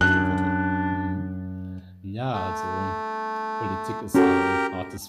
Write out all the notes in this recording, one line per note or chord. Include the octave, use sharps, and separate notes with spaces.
F#2 D4 F#6
A3
C#4 F#4 G4 A4 A#4